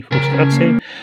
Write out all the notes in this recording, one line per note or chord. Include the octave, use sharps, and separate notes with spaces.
C#3 A#4
C#4
A#3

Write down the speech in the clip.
frustraci.